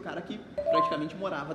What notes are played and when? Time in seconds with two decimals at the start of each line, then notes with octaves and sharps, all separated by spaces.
0.58 D5
0.66 E5
0.75 C6